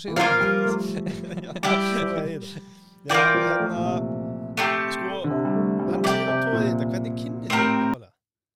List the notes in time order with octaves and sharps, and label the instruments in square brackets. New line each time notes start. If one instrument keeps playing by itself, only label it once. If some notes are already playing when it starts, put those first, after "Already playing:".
[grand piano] E3
[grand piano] F3 [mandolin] A#3 F4 A#4 F5
[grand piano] G3
A3
[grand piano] G3 [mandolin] E4 G4 D5
[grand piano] E3 [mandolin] F4 A#4 D5 G5
[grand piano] F3
A3
A#2
C3
[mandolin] A3 C4 G4
[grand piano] D3
C3
G3
A3
G3
F3
G3
[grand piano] C3 [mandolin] G4 D5 G5
[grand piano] C3
A#2
[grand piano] A2 [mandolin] C4 G4 A#4